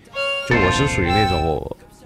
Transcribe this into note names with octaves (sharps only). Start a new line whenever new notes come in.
C#5 F6
D1 A1 B2 F4 A4 C5
G5 E6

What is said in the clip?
就我是属于那种我